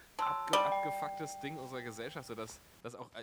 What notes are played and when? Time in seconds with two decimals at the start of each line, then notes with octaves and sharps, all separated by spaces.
0.19 F#3 A5 C6 E6
0.53 G3
0.72 G5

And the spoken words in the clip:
abge, abgefucktes Ding unserer Gesellschaft, so dass das auch.